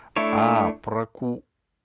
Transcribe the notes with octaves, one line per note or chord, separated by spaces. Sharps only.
A3 D4 E4 A4 C#5